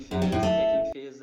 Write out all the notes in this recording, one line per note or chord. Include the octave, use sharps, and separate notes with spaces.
F#2
G3
A2
A3